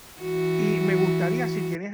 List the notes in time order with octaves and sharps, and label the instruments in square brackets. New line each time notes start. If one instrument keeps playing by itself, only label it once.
[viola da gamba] E3 F#4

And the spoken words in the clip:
Y me gustaría, si tienes